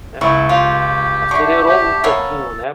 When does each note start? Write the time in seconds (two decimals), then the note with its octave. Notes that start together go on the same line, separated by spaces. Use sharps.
0.21 C#2 E4 C#6
0.49 F4 G4
1.31 D3 E5 A5 C#6
1.67 G4
2.04 A#3 B3 C#4 A4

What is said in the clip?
Né? Acelerou um pouquinho, né?